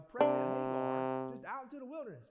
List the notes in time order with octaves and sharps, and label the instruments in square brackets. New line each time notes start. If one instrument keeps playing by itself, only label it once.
[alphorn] C3 [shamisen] D4